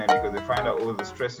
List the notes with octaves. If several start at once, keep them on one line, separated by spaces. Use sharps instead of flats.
A#4 D#5 F#5
E4
G#3
F#3